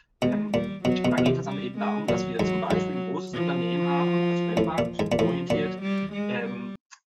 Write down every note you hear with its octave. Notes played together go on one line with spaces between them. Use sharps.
B2 G#3
A#2 G3
B2 F#3
B2
B2 F3
C3
G3
G#3
A#2 F#3
G#2 F#3
G#2 F#3
F3
A2
A#2
G#2
A#2
A2 F3
A#2 F#3
G3
G#3
G3